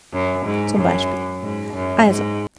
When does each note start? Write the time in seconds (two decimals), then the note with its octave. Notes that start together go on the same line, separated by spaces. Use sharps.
0.13 F#2
0.46 G#2
0.77 F#2
1.42 G#2
1.74 F#2
2.06 G#2